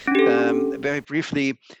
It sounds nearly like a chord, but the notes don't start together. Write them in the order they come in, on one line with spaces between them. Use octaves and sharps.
C#4 D4 G4 A4